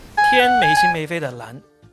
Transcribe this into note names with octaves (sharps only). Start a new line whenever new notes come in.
G#5
F#5
G#5
G#5